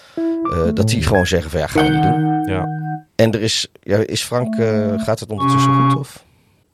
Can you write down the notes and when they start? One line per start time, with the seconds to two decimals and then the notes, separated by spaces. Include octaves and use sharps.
0.17 E4
0.45 D6
0.65 A3
0.83 A2
0.99 D#2
1.15 G#6
1.75 D#3 F#5 G6
4.41 A3
5.39 C3 C#4 C#6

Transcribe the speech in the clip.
uh, dat die gewoon zeggen van ja, gaan we niet doen. Ja. En er is, ja, is Frank, uh, gaat het ondertussen goed of?